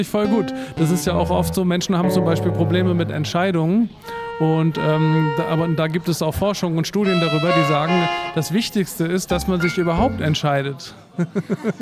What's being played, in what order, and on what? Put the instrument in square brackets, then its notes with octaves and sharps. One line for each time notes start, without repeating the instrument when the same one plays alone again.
[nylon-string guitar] C4
D3
E2
[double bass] G#2 [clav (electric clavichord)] D3 F#3
[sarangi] A#4
A#4
[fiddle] E5
C#5 F5
F4 G#4
[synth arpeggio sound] C#2 G5
[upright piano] F6 C7 C#7
[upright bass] F#2 [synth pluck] A3 C4